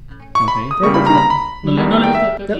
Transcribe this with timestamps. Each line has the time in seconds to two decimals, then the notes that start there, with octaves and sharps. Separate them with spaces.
0.35 C#6
0.48 B5
0.71 D#6
0.83 E2 C#3 G3 A#3 C#6
0.94 B5
1.07 A#5
1.15 B5
1.18 A#5
1.30 B5
1.77 E2 D#3 G3 B3
2.04 G5
2.15 E5